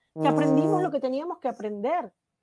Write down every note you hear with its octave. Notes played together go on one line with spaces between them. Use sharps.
D#3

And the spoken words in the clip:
que aprendimos lo que teníamos que aprender